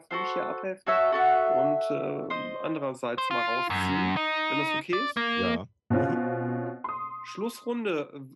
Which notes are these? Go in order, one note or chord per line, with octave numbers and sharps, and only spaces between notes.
F#4 A4 C5
F#4 A4 C#5 E5
F#4 A4 E5 F#5
C5 D#5
C5
F4
F#2
D#4
D5
A#3
B2 C4 C#4 F4
C6 D#6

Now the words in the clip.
für mich hier abhelfen und äh, andererseits mal rausziehen, wenn das okay ist. Ja. Mhm. Schlussrunde.